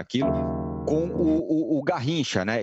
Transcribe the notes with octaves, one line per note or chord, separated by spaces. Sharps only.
D#2 C#3 F#3 E5
D#2 D#3 F#3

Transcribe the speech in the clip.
aquilo, com o, o, o Garrincha, né?